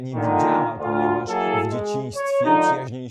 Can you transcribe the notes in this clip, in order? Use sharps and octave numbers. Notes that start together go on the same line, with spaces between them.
A#2 D3 D#3
D2 F4
F#3 A#3 E4 F#4 G#4 A4
G#3
C#5
D3 F3 G#3 D4 D#4